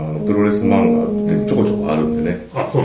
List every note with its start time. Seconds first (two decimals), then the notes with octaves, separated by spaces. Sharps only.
0.18 G#3
0.61 A#3
1.04 G#3
1.46 G#3
1.87 A#3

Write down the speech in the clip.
あのプロレス漫画ってちょこちょこあるんでね、あ、そう。